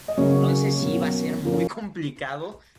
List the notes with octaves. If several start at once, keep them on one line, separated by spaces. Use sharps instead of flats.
D#5
C#3 F#3 A#3 C#4 C#5
B2 F#3 A#3 C#4
F3 A#3 C#4